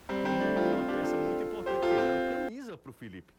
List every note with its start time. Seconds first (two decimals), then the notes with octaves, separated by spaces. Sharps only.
0.09 G3 C4
0.25 G3 C4
0.40 A3 D4
0.56 C4 F4
0.72 C4 F4
0.88 D4 G4
1.03 F4 A4
1.66 G4 C5
1.82 F4 A4
1.91 G4
1.98 C4 F4